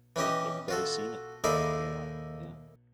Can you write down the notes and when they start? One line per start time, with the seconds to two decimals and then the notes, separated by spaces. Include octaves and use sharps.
0.16 E3 C#4 G4 D#5
0.68 F4 F#4 A4
1.44 D#2 D#4 E4 G#4 A4 D5